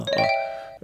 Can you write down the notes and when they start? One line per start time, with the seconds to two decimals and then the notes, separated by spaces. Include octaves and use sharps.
0.07 C#5
0.13 D#5
0.18 G5
0.24 E5
0.29 G5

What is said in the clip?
Og Øh,